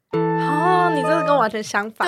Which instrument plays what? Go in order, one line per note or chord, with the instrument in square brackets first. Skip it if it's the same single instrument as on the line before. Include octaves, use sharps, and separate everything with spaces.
[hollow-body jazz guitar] E3 [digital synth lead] A4 [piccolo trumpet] A5
[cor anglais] D#5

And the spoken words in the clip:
哦，你真的跟我完全相反。